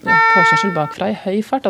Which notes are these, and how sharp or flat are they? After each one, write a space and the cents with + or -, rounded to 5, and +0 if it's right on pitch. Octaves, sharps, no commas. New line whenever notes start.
A4 +45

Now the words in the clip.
påkjørsel bakfra i høy fart.